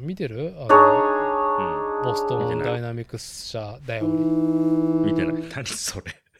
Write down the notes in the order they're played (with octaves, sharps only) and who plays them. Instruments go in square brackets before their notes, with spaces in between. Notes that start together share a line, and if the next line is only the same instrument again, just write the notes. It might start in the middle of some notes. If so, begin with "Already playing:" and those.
[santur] D4 D#4 G#4 C#5
[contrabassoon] E3 [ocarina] D#4